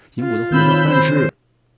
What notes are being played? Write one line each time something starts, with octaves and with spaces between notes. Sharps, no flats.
F4
D#3 C4 C#4 B5 E6 G6
F#3 C5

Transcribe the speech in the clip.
英国的护照，但是。